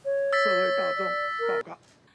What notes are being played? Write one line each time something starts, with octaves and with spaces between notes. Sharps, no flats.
C#5
E6 A6 B6
D5
A#4